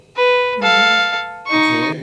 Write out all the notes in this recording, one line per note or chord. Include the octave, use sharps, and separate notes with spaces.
B4
A4 F5
D#4 C#6